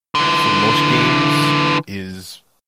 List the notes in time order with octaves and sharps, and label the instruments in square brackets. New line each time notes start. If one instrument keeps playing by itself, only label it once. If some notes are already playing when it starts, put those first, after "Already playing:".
[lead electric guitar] D3 E3